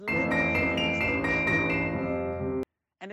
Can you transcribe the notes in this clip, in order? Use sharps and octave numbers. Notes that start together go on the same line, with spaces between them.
F2 E3 A3 C7 E7
A#6 D7
F2 E3 A3 C7 E7
D7 F7
A1 G2 E3 C7 E7
A#6 D7
A1 G2 E3 A#6 D7
C7 E7
F2 C3 G3
C3 G3